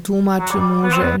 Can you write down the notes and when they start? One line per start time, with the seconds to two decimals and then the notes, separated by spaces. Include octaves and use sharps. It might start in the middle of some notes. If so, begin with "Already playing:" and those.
0.39 F#3
0.50 G3
0.61 G3
0.72 G3
0.83 B3
0.92 C4
1.00 B3